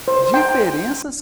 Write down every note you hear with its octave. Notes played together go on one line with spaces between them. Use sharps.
C5
G5 A#5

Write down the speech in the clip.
diferenças